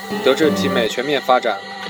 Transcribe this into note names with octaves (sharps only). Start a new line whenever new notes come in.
A3 G#4
G2 F#3 D5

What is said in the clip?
德智体美全面发展，